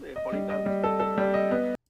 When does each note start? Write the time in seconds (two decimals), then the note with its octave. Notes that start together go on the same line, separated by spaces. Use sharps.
0.16 D#5
0.32 G3
0.50 D#5
0.66 G3
0.84 A4
1.00 A4
1.18 G3
1.34 D#5
1.51 B3